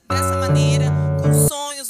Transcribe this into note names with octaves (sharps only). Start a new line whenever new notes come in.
F#2 E6
D3 A3
F#2
D3 A3